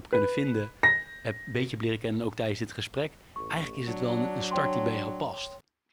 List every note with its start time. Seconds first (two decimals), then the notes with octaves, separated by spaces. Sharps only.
0.13 B4
0.83 A#6
3.36 A1 C#6
3.87 F#3 D4
4.51 C#5 G5 C6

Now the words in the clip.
heb kunnen vinden, heb een beetje leren kennen, ook tijdens dit gesprek, eigenlijk is het wel een, start die bij jou past.